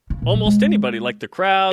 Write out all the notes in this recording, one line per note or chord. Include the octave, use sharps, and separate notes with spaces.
C#3
A#2
F#3
G#3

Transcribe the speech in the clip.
almost anybody, like the crowd.